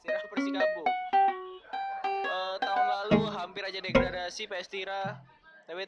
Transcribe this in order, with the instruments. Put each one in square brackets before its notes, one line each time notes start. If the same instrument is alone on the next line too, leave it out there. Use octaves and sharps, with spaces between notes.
[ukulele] D#5
C#4
D#5
F#5
G4
F#4
[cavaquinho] G5
G4
C#5
G5
F#5
[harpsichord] D#3 G#3
B3 C4 A#4 B4